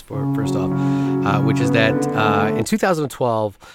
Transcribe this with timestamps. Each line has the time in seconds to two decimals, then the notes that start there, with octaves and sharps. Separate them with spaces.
0.13 C#3
0.42 F#3
0.71 C#3
1.01 F#3
1.30 C#3
1.60 B3
1.89 D3
2.19 A3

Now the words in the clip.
For first off, uh, which is that uh, in 2012,